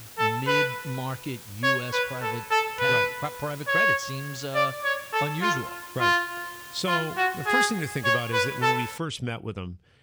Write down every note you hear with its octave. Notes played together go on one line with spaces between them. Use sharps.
A4
B4
C#5
B4
A4
A4
B4
C#5
D5
C#5
A4
F4
F4
F4
F#4
G#4
C#5
B4
A4